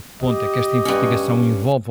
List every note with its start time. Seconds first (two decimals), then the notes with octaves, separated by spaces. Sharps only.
0.22 G4 D#5
0.85 G2 C#4